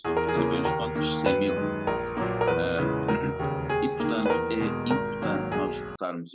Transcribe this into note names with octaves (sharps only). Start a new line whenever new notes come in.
E2 G#4
A#4
G#4
C#3 E3 A#3
D#2 A#4
D#3 A#3
F#2 B4
D#3 G#3
A#1 A#4
A#2 F#3 A#3
A#4
E2 B4
C#3 E3 G#3
E1 A#4
D#2 C#3
D#2 G#4
D#3 A#3
B4
E2 A#4
B2 G#3
G#1 A#4
G#2 D#3 F#3 A#3
B1 G#4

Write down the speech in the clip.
estou a fazer bem as contas, 100 mil. Uh, e, portanto, é importante nós escutarmos